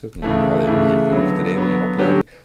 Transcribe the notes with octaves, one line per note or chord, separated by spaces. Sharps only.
C#2 C#3 E3 A3
C#2 C#3 E3 A3
D3 F#3 B3
D3 F#3 B3
D3 F#3 C#4 G4